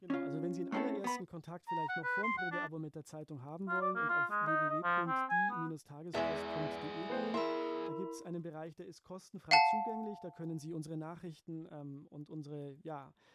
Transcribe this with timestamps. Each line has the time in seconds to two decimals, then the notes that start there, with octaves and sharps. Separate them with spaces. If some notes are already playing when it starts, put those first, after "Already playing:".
0.10 C#4 F4
0.72 A3 C4 C#4 E4 A4
1.04 B3 B5
1.68 A#5
1.89 F#5
2.04 B4
2.24 C6
2.38 F#5
2.52 D4
3.69 F4
3.81 D5
3.95 A#3
4.09 F4
4.31 G#3
4.47 D#4
4.69 D#5
4.83 F3
5.07 C4
5.30 G#5
5.50 B3
6.14 E2 G#3 E4 G#4 D5 E5
7.09 B3 C5 G5
7.34 E4 A#4 E5 B5 C6
9.51 F5 F#5 A5